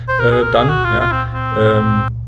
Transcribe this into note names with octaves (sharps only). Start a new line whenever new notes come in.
C5
A#4
G#4
A#4
G#4
F#4
F4
F4
C4
C4